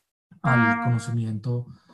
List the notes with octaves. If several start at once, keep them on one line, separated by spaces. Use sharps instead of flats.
A#3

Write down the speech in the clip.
al conocimiento